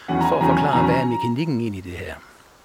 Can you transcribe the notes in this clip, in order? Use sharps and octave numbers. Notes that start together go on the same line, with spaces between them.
E2 D#3 F#3 C#4 F#5
A#5
G#5
E2 D#3 F#3 C#4 A#5
G#5
E2 D#3 F#3 C#4 A#5